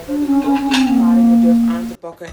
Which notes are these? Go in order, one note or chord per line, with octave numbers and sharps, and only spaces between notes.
D4
C#4
C#4
C#4
C4
B3
A#3